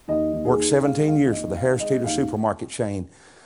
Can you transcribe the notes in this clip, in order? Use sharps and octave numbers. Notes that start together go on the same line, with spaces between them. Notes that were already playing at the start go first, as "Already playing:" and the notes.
D#2 D#5
D#2
G#4
D#3
G#3 F5
D#2 F5
D#2 D#5
D#3 F5
G#3 D#5
D#2 F5